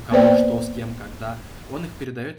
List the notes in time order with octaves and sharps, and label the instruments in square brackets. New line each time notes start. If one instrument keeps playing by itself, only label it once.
[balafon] A#3 B3 B4 C5 D5 G5